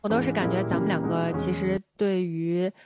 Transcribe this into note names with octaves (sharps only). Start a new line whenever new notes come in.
G#2 E3 G#3 C#4
A#2 G3 A#3 E4 G#4
C#3 E3 G3 A#3
B2 G#3 D#4
E2 C#3 G#3 C#4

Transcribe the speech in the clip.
我都是感觉咱们两个其实对于